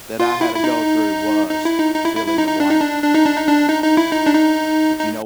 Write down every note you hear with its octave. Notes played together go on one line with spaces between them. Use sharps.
F4
E4
E4
D#4
D#4
E4
D#4
D#4
E4
E4
E4
D#4
D#4
D4
D#4
D4
D4
D#4
D4
D#4
D4
D#4
D#4
E4
D#4
D4
D#4
D#4